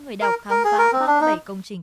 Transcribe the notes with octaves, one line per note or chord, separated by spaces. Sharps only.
A#4
A#4
G#4
A#4
C4
D4
D#4